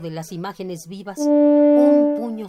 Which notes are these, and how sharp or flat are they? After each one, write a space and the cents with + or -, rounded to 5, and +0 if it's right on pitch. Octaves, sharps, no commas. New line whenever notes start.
D4 -5